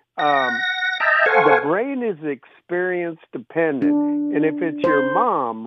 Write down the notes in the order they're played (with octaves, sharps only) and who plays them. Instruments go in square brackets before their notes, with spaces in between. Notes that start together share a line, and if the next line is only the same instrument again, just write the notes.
[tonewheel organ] F#5 A#6
D#5 E5 G5 A5 A#5
A4 C5 F5 F#5 G#5 C#6
[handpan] D4
C5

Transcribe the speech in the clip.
um, the brain is experience dependent, and if it's your mom,